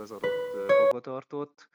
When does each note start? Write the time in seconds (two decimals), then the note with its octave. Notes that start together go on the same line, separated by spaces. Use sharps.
0.24 B4
0.69 C#5